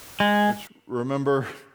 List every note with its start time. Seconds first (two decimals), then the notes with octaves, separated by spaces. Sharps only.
0.20 G#3